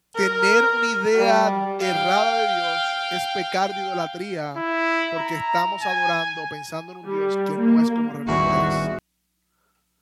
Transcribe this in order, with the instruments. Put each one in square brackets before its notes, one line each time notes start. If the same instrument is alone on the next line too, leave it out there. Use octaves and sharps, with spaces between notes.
[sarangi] A#4
G3
[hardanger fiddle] F5 G5
[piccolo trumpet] E4
A#5
G#5
[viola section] G3
A#3
[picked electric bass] A1 D#3 G3 [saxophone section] E2 [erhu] F#4 [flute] E5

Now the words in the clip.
tener una idea errada de Dios es pecar de idolatría porque estamos adorando, pensando en un Dios que no es como realmente Él es.